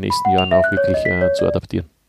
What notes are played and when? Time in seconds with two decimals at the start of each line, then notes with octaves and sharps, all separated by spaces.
0.10 B5
0.25 F#5
0.38 F7
0.51 E5
0.64 F#6
0.77 C#5
0.94 D#5
1.05 B6
1.21 C#5
1.39 D5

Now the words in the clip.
nächsten Jahren auch wirklich äh, zu adaptieren.